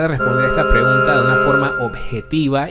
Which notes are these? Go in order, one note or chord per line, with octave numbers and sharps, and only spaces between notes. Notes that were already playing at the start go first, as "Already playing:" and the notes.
C3 G#3 G#4 E6 F6